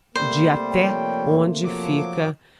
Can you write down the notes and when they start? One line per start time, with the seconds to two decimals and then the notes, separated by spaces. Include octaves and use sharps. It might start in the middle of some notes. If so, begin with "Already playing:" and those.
0.15 C3 G3 A3 A#3 C5
0.72 F3 C#5 G5
1.65 F3 F#3 D6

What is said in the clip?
de até onde fica